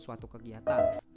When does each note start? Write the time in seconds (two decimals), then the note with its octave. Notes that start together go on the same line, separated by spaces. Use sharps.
0.67 D#5
0.78 E5